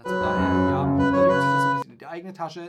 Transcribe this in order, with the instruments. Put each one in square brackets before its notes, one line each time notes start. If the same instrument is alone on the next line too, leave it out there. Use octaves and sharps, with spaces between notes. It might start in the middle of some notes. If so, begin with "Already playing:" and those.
[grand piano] F#3 [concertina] B4
[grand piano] G#2
F#2
F#3
C#3
F#2
[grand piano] F#2 [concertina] B4
[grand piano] F#3 [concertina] C#5
[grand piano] C#3 [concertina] B4